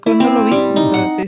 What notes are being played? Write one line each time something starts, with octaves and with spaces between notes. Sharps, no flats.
E4
C4
G3
D#4
F#5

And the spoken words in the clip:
cuando lo vi. Pero sí,